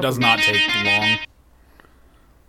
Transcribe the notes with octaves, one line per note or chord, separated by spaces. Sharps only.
D#4
D#4
D#4
F4
D#4
D#4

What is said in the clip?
does not weeks. take long.